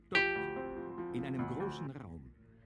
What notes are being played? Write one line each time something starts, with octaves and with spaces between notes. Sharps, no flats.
F3 G4
D2
C4
F3
F3
F3
D2
D2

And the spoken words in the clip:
Dort, in einem großen Raum,